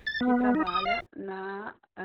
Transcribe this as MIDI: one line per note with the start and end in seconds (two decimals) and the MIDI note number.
0.07 0.20 93
0.21 0.54 59
0.55 0.63 63
0.67 0.85 87
0.85 1.00 77